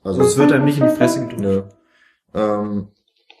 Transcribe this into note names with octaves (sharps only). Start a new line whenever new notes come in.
G#4
D4
D4
D#4
E4